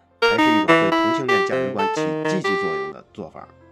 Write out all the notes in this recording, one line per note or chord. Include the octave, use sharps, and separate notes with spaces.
A#4
D#4
E3
E4
G4
C3
A4
D#3
D#3
G4